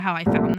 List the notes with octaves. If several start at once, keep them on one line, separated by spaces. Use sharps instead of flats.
C2 A#2 F3 A3